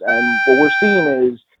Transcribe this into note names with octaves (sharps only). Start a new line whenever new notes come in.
G5